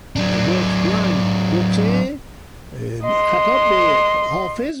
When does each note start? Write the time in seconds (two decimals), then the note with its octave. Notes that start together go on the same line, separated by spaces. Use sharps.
0.16 F#3 D4
3.03 D#5 C6